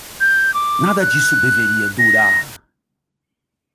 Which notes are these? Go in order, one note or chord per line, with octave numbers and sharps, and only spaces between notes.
G6
D6
F#6
A#6